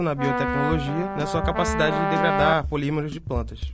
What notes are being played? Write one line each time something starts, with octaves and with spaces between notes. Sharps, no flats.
B3
G3
G3
A3
G3